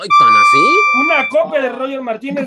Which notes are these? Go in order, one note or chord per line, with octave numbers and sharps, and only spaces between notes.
D6